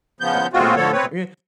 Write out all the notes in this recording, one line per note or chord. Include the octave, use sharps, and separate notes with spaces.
C#3 F3 B3 G6
A2 G#3 C4 F4 F#4
D3 F3 A4 C#5
C4 B4 C#5